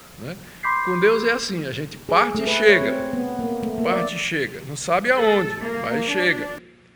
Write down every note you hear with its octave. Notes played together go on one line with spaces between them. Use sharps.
B5 C6 D6 G6 B6 C7
G#4
A3
B4
C#5
C4
B3
A#3
A3
A#3
D5
A4
A#3
D4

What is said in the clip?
Né? Com Deus é assim: a gente parte e chega parte chega, não sabe aonde, mas chega,